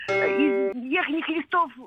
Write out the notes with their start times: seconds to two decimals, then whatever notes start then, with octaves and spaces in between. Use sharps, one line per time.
0.09 G3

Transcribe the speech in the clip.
э, из верхних листов